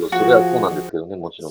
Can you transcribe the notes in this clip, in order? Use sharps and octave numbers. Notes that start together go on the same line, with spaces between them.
F3 F#4 G#4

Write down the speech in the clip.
よ。それはそうなんですけどね、もちろん。